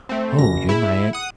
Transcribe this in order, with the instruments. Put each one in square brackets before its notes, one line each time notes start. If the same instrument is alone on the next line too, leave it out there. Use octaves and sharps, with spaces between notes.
[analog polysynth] A3 C4
[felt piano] F#1 F#3 [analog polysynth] A#6
[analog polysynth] E4 [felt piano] G#4 E7
[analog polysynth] F#5 D#6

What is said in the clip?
哦，原来